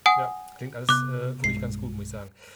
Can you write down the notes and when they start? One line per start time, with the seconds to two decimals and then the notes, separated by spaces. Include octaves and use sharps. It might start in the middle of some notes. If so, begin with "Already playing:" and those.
0.06 F#5 G#5 D#6
0.89 C3 B3 D6 F#6
1.44 B1 G2 G#3 C7